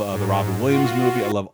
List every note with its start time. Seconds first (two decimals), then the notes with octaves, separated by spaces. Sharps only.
0.11 G#2
0.67 F4 F#4